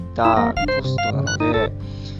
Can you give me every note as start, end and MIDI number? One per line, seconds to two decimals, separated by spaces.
0.25 0.33 64
0.37 0.51 58
0.57 0.64 77
0.68 0.79 72
0.84 0.97 48
0.98 1.10 77
1.13 1.25 49
1.27 1.35 90
1.40 1.52 63
1.54 1.66 69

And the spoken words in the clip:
たコストなので